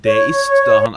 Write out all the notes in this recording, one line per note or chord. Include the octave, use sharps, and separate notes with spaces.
C#5